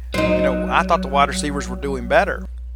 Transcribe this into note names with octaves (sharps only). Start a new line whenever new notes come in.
F#3 D#4 C5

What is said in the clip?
you know, I thought the wide receivers were doing better."